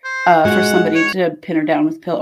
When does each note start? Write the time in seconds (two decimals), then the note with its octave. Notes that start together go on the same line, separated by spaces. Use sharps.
0.04 C5
0.45 G#3 F#4 F#5
0.95 C#5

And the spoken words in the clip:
uh, for somebody to pin her down with a pillow.